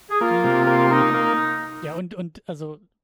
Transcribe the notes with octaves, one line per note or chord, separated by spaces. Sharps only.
G#4
A#3 F4
C3
A#3
A#3 D#4
A#3